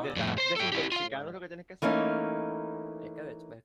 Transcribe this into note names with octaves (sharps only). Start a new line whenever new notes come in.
F2 A2
C5 C6
A4 G5
E4 G4
F4 F5
E3 A3 A#3 C#4 D#4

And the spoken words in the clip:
te no, estás no, no, desintoxicando no, es lo que tienes que hacer. Es que de hecho, es